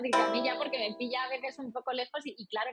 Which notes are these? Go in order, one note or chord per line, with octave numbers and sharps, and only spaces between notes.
G3 A#3 C4 E4